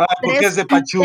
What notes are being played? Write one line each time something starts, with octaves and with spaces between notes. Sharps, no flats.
C#4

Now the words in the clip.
ah, tres. de Pachuca.